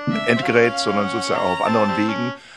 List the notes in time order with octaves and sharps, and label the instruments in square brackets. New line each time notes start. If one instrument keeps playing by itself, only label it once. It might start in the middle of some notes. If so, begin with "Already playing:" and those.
Already playing: [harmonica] D4
[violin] E5
[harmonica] C4
[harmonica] F#3 C#4 [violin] F5
[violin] F#5
A#5
[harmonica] C4 [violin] A5
[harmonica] G3 C4
C#4